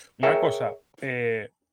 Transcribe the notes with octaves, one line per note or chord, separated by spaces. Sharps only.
G#4 A#4 C#5 E5 G5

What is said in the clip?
Una cosa, eh,